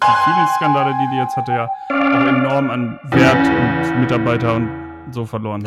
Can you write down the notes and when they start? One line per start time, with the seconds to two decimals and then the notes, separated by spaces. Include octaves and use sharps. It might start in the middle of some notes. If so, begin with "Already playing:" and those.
0.02 G5 G#5 C6 F#6
1.90 C#4 D5 F5
3.12 E2 C#3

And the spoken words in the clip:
die vielen Skandale, die die jetzt hatte, ja auch enorm an Wert und Mitarbeiter und so verloren